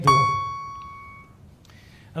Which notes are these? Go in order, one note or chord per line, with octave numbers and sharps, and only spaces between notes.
C#6